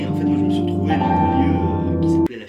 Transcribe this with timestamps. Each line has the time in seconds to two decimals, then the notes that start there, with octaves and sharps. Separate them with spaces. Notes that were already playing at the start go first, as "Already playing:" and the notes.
Already playing: G2 D3 F3
0.10 D3
0.26 G2
0.43 F3
0.58 G2
0.75 G2
0.90 F2 G5
1.01 A5
1.07 E3 G5
1.23 F2
1.39 F2
1.54 F2
1.71 F2
1.86 E3
2.03 E3